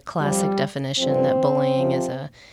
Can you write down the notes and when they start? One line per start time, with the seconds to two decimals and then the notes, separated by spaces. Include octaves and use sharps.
0.20 F2 F3 G3
0.98 G2 D3 F3 C4
1.77 F2 C3 F3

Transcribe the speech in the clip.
classic definition that bullying is a